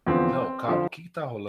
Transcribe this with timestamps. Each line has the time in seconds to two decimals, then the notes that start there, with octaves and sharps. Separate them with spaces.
0.07 E2 D3 F3 C4
0.67 D3 F3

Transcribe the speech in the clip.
Não, calma, o que, que tá rolando?